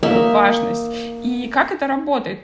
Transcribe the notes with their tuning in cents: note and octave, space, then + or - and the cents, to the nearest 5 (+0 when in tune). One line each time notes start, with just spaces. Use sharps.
A#3 +0 D#4 +0 E5 +0